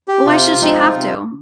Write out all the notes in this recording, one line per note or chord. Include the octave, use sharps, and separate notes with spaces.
G4
C3 F4
F3 G#3 C4 D#4
C3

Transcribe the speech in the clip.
Well, why should she have to?